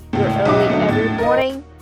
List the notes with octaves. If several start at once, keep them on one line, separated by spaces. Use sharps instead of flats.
C#2 A2
B1 C#4 F#4 D#5 E5 D6
D3 F#3 A3
A2 A6
A#4 D#5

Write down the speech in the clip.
You're early every morning,